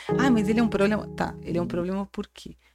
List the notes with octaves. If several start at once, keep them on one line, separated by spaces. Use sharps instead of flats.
D#2 D#3 F#3 G#4
C2 B2 G3 A#3